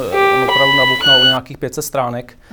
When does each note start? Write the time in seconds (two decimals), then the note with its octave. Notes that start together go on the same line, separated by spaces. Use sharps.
0.13 G4
0.50 B5
1.02 F#6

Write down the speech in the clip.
Eh, on opravdu nabupnal o nějakých 500 stránek.